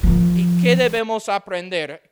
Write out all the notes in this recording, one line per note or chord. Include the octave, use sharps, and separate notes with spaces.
D#3 F3